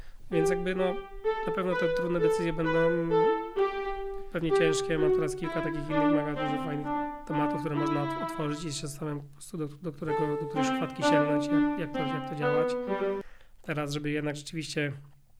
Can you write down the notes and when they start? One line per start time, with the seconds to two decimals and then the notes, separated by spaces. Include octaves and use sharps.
0.32 G4
0.79 G4
1.25 A4
1.71 B4
2.19 A4
2.64 B4
3.11 A4
3.57 G4
4.50 G4
4.98 F#4
5.44 E4
5.90 D4
6.37 C4
6.84 D4
7.30 D4
7.77 E4
10.09 A4
10.56 C4
11.02 D4
11.49 D4
11.95 C4
12.42 B3
12.89 G3